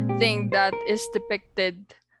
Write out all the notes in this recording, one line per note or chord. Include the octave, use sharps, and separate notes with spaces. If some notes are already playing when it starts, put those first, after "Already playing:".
Already playing: A#2 G#3 C4
G4
C5
A#4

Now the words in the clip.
thing that is depicted